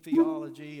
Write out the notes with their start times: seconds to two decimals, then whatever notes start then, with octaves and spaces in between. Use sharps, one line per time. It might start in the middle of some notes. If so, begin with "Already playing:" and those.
0.12 C#4
0.16 E4